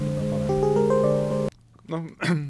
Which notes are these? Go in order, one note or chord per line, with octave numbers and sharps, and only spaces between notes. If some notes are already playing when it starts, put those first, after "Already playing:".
Already playing: D3 G#3 C5
G#3
D3 G4
G#4
G#3 A#4
C5
D3 D5
G#3 C5